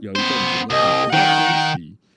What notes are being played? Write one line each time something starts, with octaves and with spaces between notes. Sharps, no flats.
B3 C5
C2 D#5
D#3 F#5 G5